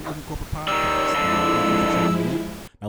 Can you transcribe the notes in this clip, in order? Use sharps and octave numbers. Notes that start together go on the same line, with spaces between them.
D#3 G3 C#5 E6
F2 D3 F3 G#3 E4